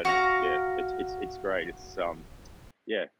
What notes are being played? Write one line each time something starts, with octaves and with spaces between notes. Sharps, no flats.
F#4 F5 A#5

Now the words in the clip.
I yeah, it's it's it's great. It's um, yeah,